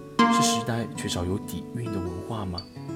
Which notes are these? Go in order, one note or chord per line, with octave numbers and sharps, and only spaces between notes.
A#3 C6